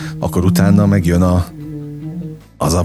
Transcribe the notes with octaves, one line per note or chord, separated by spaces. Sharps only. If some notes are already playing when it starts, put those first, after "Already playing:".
Already playing: D#3
F3
D#3
D3
F3
D#3
D3
D#3
D3
D#3
F3
D#3